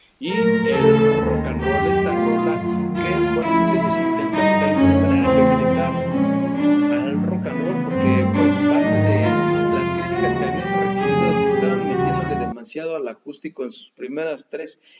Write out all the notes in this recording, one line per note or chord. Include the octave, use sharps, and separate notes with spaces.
A#2 F#3 A3 A#4
D2 C#3 E3 A3 A4
D#2 D#3 G#3
F#2 D#3 G#3 G4
B2 F#3 A3 F4
F#2 D#3 F#3 A3
D#2 D#3 F#3 A3 F4
D2 C#3 F3 G#3 E4
B2 F#3 A3 E4
G2 D3 G3 D#4
F#2 D3 F#3 A3 C#4
E2 C#3 E3 A3 C4
F2 C3 E3 G#3 C4
A#2 F3 G#3 C#4
B2 G#3 D4
G#2 D#3 F#3 A3
D2 C#3 E3 A3 B3
G2 D#3 F#3 A3 C4
B2 G3 D4
G#2 D#3 F#3 A3 D#4
D#2 D#3 G#3 F4
F2 C3 F3 F4
D#2 C#3 F3 G#3 F#4
B2 G3 G4
F2 C#3 F#3 A3 G#4
B2 G3 G4
D#2 C#3 E3 G3 F#4